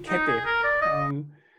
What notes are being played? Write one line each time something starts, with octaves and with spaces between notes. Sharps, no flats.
D#4
G#4
A#4
D5
D#5